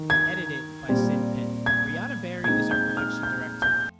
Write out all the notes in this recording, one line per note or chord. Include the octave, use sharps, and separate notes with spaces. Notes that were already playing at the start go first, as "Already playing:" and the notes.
Already playing: D#3
G#6
A#2 G3 C4
G#6
A#2 G#3 C4 D#4 G#6
G6
F6
G6
G6